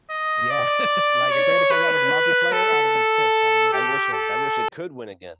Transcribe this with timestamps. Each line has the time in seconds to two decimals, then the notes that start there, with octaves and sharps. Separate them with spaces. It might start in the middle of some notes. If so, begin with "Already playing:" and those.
0.10 D#5
0.50 D5
1.31 C#5
1.71 B4
2.52 A4
3.73 G4
4.13 A4